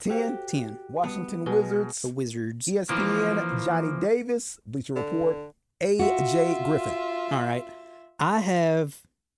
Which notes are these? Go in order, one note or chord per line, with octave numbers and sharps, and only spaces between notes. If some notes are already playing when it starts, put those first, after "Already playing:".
F#4 G4 A4 C5 F5
G3 B3 A5 B5
B2 G#3 B4
E3 F3 A#3
D3
F4 F#4 E5